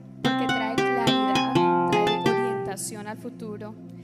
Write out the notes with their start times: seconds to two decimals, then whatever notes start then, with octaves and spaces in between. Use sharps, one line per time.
0.25 C4
0.49 F#5
0.78 G4
1.07 C4
1.35 G#5
1.55 F3
1.92 G#4
2.07 A5
2.26 G4